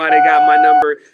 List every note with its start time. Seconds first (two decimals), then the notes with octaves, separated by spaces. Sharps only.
0.09 F#5
0.31 F#5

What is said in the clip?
how they got my number.